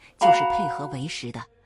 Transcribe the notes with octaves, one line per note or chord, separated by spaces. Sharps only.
F#4 F5 A#5 B5